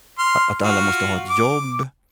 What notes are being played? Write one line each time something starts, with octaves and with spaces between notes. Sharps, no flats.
C6 F6
F4 F#4 F5
D6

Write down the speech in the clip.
att alla måste ha ett jobb.